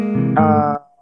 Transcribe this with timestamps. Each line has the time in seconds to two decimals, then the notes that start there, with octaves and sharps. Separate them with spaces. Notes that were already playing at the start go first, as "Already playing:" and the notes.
Already playing: G#3 A#3
0.15 C3 E3
0.38 G#2 A3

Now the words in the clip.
uh,